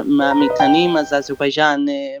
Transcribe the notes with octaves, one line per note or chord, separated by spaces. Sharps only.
C5
A#5
B4
D#5
G5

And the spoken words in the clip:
מהמטענים, אז אזרבייג'אן אה,